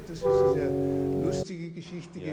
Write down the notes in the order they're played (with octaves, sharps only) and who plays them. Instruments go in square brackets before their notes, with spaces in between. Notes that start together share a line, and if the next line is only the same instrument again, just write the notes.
[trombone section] F#2 C#3 F#3 G4 B4